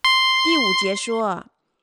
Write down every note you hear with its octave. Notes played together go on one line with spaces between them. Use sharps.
C6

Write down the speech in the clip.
第五节说